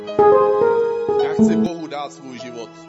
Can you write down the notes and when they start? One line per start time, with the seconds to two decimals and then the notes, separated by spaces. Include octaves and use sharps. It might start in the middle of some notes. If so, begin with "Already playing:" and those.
0.19 G#4
0.32 C5
0.61 A#4
1.09 G#4
1.39 A3